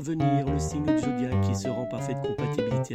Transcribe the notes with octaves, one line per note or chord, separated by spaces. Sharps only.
C#3
D#2
E2
D#4
B3
G2
E5
C#3
G#4
D3
B4
C3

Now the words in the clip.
venir, le signe du zodiaque qui sera en parfaite compatibilité